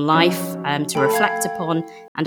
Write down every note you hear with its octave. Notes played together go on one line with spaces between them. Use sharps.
F3 C#4 D#4
F#3
A3 A4 G5 B5
F5 G#6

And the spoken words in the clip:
life um, to reflect upon and